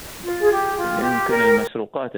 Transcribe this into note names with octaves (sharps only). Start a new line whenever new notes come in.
F4
G#4
G4
F4
G4
A#4